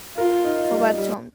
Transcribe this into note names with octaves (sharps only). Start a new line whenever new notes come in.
F4 A#4
D#4
G3
G3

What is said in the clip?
vorbeizukommen.